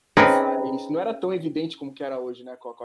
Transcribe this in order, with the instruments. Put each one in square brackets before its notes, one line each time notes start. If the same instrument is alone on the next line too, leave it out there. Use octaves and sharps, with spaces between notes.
[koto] C4 C#4 D#4 G#4 A#4 B4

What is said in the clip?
mas não era tão evidente como que era hoje, né, Coca?